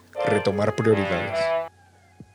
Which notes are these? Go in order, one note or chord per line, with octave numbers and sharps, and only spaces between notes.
F4 A4 A#4 C5 D5
G#4
G2
E3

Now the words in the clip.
retomar prioridades.